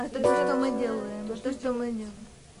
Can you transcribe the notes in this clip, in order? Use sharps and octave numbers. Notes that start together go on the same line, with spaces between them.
F#4 B4 D5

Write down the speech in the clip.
а это то, что мы делаем, то, то, что что мы делаем.